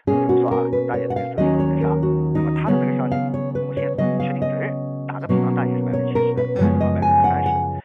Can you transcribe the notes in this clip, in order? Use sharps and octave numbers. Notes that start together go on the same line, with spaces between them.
B2 A#3 C#4 G#4
F#4
A#4
B4
C#5
F#5
F5
D#2 D#3 F#3 A#3 C#4 D#5
C#5
A#4
F#4
D#4
C#3 F#3 B3 C#5
F5
C#5
B4
C#5
C#3 F#3 B3 D#5
F5
D#5
B2 F#3 A#3 C#4
C#5
A#4
B4
F#2 C#3 F3 G#3 B3 C#5
D#5
G#5
F#5
F#5